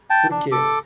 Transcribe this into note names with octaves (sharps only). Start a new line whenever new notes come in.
G5 A5
D4
A4 D6